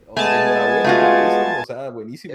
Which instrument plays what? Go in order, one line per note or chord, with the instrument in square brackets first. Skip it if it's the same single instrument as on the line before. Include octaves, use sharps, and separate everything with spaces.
[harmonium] G#3 B3 [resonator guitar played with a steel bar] A3 [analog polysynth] G#5 A5
[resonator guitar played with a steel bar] A3 F4 F#4